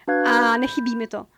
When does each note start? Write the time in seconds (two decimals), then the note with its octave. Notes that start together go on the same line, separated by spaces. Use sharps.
0.08 D4 F#4 B4 F5 F#6 G#6
0.28 B5 G6